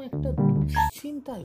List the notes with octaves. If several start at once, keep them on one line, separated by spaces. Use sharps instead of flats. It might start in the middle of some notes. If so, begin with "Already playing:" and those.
D2
A#2 D3 G3
D2
A5 A#5 G#6